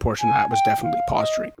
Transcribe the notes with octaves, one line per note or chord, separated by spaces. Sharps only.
G#5
G5
F5
D#5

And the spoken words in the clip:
portion of that was definitely posturing.